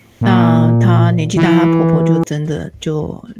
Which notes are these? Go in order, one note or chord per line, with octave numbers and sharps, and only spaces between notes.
A#2
E3